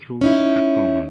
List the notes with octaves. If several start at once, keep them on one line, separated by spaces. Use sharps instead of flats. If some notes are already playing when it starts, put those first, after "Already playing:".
C#4 D#4 E4